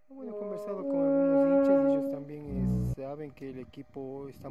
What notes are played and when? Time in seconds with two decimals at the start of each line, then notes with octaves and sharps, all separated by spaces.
0.21 G#3
0.79 C#4
2.46 B1